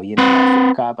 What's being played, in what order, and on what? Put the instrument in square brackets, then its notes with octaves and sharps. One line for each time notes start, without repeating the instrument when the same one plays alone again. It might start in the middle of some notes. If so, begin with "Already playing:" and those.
[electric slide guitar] C4 B4